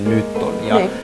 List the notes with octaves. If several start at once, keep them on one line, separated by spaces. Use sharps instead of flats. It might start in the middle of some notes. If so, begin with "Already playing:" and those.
G#3 A#3
A3 B3
A#3 C4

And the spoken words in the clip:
nyt on. Ja, niin.